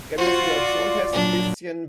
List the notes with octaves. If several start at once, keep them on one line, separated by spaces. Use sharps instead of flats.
F4 F#4 C5
D5
A#2 F#3 D4